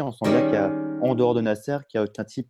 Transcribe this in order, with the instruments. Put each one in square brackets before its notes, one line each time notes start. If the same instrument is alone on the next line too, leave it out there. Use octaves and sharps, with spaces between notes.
[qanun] D#3 G3 G#3 C#4